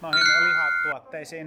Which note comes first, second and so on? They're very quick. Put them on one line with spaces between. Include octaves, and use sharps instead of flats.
F6 C#7 F#6 C7